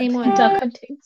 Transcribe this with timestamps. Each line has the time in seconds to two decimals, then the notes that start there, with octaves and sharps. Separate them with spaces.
0.24 G4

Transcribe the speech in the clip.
duck hunting?